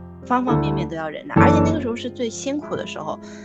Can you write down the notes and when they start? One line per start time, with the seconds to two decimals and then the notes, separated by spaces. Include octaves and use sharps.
0.47 D2 D3 A3 E4 A4
1.36 F#1 F#2 E3 D4 A4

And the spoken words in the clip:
方方面面都要忍耐，而且那个时候是最辛苦的时候，